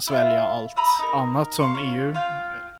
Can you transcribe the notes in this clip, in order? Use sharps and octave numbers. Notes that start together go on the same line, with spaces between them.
E4 F4
A#5 B5 D#6 E6
D#4 A#4
F5 C6 C#6
C#4 F4
F4 F5 G5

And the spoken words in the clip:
svälja allt annat som EU, eller